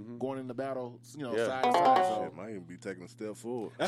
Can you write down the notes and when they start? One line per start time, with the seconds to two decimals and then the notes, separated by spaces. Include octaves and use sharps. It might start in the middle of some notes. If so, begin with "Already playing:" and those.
1.63 B3
1.74 F3
1.85 C4
1.96 F#3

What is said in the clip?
going in the battle, you know, Mm-hmm. Yeah. side to side. So Shit, might even be taking a step forward.